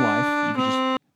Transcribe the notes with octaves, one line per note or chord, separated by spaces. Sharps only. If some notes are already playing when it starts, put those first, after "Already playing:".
Already playing: D4
C4